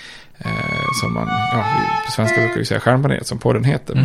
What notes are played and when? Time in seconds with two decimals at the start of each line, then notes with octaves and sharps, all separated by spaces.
0.46 C#6
0.84 D6
1.28 F#5
1.62 A4 G#5
2.23 F4 E5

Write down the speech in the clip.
Eh, som man, ja, vi, på svenska brukar vi säga stjärnbaneret som podden heter, Mm.